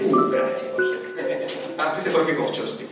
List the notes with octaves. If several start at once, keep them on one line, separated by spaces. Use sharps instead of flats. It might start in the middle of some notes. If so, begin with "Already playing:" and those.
Already playing: G4
D6
E6
C5
F#4 F#6
C5
E4
E4